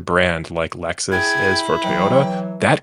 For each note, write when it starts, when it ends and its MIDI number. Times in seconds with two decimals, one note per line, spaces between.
1.12 2.27 64
1.12 1.62 68
1.12 1.62 79
1.12 1.56 92
1.83 2.66 52
1.83 2.66 54
1.83 2.39 79